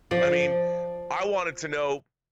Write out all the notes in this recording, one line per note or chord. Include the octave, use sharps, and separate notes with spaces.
F3 D5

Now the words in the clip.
I mean, I wanted to know